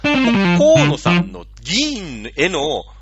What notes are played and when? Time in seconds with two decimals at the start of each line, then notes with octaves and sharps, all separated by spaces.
0.05 D4
0.14 C4
0.24 A#3
0.34 G3
0.45 F3
0.76 D3
1.07 F3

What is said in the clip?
もう河野さんの議員への、